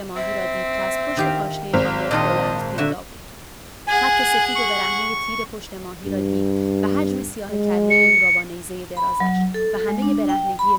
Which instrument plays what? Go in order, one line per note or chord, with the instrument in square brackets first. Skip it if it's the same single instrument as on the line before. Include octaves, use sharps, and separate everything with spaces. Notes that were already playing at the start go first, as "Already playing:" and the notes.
[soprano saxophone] C4 [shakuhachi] E5
[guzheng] D#3 G4 F5
[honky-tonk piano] G#1 C4 F6
[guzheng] A#2 D#3 F4 [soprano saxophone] D#5 [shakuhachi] A5
[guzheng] D3 F#4 [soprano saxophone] E5
[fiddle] G#4 F#5 [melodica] G#5
[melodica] C#6
[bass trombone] G2
G#3
[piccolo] C#7
[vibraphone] B5
F#3
A4
G#3
D4
G5
B5